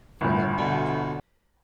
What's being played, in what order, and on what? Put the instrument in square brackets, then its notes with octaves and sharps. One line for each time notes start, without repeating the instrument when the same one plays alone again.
[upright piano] G1 D2
[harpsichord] B2 D3